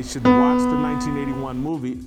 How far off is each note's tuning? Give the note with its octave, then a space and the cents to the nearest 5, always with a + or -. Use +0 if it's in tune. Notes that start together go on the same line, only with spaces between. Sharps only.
B3 +10